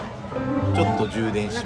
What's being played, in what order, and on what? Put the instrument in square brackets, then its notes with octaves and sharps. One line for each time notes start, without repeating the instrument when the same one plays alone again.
[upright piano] F1 C4
[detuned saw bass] C#4 [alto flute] D4
[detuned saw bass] G2
[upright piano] F5 [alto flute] G5
[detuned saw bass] A2 [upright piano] A3 [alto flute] A5